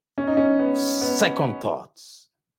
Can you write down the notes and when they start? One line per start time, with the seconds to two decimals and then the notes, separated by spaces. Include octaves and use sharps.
0.18 C#4
0.27 D#4
0.37 C#4
0.59 B3
1.01 B3